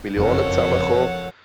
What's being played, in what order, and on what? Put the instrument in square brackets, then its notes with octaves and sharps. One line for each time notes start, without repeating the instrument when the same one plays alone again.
[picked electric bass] F#1 F2 [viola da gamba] F3 A4 C#5 [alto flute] A#4 [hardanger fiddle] F#5